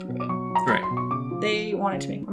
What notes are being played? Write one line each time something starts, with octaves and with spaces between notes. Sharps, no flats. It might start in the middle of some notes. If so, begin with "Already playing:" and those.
Already playing: F#3
B2
D6
F#3 C#6
F#3
A#5
F#3 B5
C6
B2
C#6
C#3 D6
F3
F3
F3
C#3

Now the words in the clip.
prove it. Right. They wanted to make more